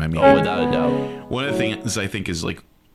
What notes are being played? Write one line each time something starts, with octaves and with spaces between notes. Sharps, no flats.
C#3 G#3 C#4
B3
C#3 G#3
A2 F#3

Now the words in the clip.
I mean, oh without a doubt. one of the things I think is like